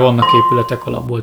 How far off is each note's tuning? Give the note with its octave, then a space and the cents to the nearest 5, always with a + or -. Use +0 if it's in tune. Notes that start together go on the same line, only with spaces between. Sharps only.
C6 -5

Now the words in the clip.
vannak épületek alapból,